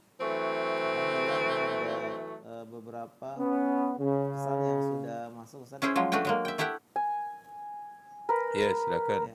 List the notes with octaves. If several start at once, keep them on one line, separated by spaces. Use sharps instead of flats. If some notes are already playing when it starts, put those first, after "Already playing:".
E3 F#3 A3 C4
B3 C#4
C#3
C#4 E4 G#4 C5
F3 F#3 G#3
A3 D4 F#4 B4 G5
F#3 G#3 A#3
E5 G5
A3 E4 G4 E5 F#5 G5
G#5
A#4 B4